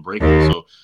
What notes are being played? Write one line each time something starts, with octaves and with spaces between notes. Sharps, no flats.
D#2